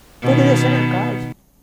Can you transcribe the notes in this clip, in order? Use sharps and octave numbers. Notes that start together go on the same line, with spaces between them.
B2 D#3 B3